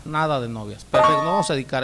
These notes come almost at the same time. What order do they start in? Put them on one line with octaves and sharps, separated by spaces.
D#5 A5 C#6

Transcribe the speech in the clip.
nada de novias, perfecto, nos vamos a dedicar